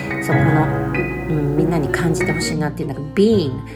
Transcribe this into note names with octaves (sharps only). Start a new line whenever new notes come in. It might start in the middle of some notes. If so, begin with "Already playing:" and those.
Already playing: E2 C#3 G#3 B6 D#7
A#6 C#7
E2 C#3 G#3 G#6 B6
A#2 F#3 B6 D#7
A#2 F#3
G#2 D#3 F#3 A#6 C#7